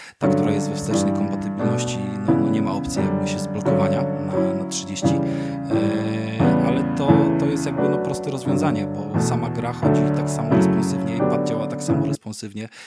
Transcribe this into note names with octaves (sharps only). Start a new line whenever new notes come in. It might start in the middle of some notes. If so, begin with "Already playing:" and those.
G2 D3 F#3 C#4
G2 E3 G3
B2 A3 D4
C#3 E3 G3 B3 E4
F#2 D3 G3 D4
G2 D3 F#3 C#4
F#3 C#4 E4
E2 C#3 E3 G3
A2 E3 G3
E2 C#3 G3 B3
E2 C#3 E3 A3 E4
F#3 A3 D4 F#4 B4
G2 D3 F#3
E2 B2 A3
D2 D3 F#3 A3
F#2 C#3 F#3 A3 E4
D3 F#3 B3 D4 G4
D2 C#3 E3